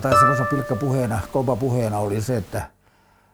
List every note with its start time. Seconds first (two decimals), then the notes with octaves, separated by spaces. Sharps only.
0.12 D5 E6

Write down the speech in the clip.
tai semmoisena pilkkapuheena, puheena oli se, että,